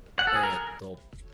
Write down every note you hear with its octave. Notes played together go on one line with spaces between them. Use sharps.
F#5
A4
G#4
A#4